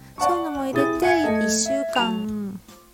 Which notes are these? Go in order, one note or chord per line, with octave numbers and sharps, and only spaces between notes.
D5 F#5 A5 C#6
C3 E4 G#4 D#6 A6 G7
E5 F#5 G#5 G#6 C#7
A3 A4 D#5
E5
F#3 A5 F7